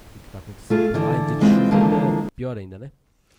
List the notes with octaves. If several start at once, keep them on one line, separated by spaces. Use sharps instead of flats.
A3 F4 G#4
D3 E3 D4
E3 G#3 C4 F4
D3 E3 F3 G#3 A#3